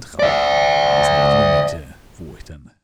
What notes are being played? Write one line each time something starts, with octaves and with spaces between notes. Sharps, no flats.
D5 E5